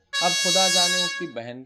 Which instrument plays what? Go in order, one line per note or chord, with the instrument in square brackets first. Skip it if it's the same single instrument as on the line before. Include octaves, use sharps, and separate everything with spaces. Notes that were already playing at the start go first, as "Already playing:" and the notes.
[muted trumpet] C#5